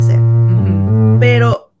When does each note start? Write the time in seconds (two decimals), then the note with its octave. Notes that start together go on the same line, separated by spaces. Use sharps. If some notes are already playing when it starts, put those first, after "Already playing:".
Already playing: A#2
0.59 G2
0.87 A2
1.16 A#2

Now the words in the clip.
ser, pero